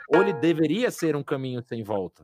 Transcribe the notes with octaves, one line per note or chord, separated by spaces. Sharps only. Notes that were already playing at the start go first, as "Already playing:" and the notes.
A#4 G#5